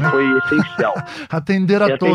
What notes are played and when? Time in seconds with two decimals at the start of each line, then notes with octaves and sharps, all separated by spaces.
0.04 F4 B5 E6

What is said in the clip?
ele foi essencial. atender a todos.